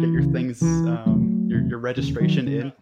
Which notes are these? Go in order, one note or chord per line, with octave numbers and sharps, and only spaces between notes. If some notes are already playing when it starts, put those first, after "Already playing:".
Already playing: E3
C#2 C#3
C#2 C#3 E3
E1 E2 C3 F#3 A3
E1 E2 C3
E1 D#2 C#3
D#3 F#3
C#3